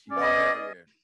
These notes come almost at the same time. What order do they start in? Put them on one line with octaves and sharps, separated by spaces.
C#4 D5 B3 D#5 G#4